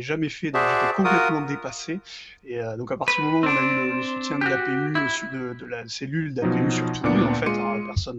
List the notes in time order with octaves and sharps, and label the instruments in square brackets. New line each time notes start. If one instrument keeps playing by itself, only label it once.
[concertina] F#4 G#4 C5 D5 E5 A5
F4 F#4 A#4 D#6
[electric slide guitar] B4
C4 D4
F#4 G4
E4
[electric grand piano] B2 F3 F#3 D#4
D2 A#2 B3 D4 D6 C#7
G#3 F4 C6 C#7 D#7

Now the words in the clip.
jamais fait, donc j'étais complètement dépassé. Et euh, donc à partir du moment où on a eu le, soutien de l'APMU, de, de la cellule d'APMU sur Toulouse en fait, en la personne